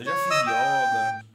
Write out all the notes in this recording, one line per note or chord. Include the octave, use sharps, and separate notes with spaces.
C#5
D#5 D#6 E6
G5